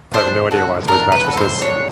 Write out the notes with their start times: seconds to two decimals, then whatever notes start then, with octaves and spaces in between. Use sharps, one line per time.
0.14 D4 C5
0.51 F#4 A4
0.88 D4 A#4
1.12 B4
1.24 F#4 A4
1.37 C5
1.61 D4 C#5